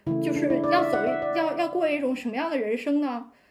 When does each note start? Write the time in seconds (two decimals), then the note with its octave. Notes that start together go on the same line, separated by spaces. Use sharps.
0.07 C#3 E3 A3 E4
0.36 D4
0.50 E4
0.64 D5
0.78 E5
0.93 F#5
1.07 E5
1.22 D5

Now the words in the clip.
就是要走一要要过一种什么样的人生呢？